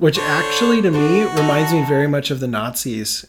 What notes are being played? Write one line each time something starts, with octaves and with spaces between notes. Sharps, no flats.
D3 D4 C5 C#5
D4 F#4 A4 C5
F#3 D#4 A4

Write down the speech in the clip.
which actually to me reminds me very much of the Nazis.